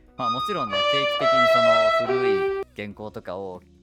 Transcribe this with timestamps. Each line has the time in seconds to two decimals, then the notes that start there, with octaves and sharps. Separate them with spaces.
0.20 D#6
0.69 D5
1.22 E5
2.08 G4